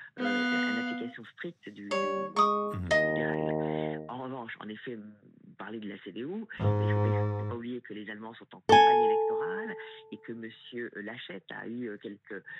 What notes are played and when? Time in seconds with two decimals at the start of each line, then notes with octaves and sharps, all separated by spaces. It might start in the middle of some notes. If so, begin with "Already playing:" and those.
0.19 B3 F5
1.91 G3 C#5
2.36 G#3 C#6 D#6
2.91 D#2 D#5
6.58 G#2
8.69 A4 G#5